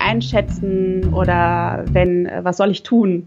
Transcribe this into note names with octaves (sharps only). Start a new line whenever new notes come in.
C3
B1
F3 B3
E2 D#3
A#2
F#1 C#2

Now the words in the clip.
einschätzen oder wenn, äh, was soll ich tun?